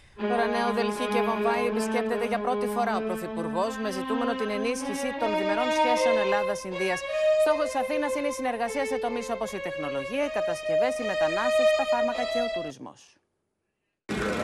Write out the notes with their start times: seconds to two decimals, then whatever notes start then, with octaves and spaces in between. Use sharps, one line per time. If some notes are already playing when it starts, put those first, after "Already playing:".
0.18 G#3
0.95 G#3
1.34 G#3
1.72 A3
2.11 G#3
2.50 G#3
2.89 A3
3.27 A3
3.65 C4
4.80 C#4
5.19 D#4
5.58 D#4
5.97 C5
6.74 C#5
7.12 D#5
7.50 C5
8.67 A4
9.05 C5
9.44 C#5
10.21 D#5
10.98 D#5
12.14 E5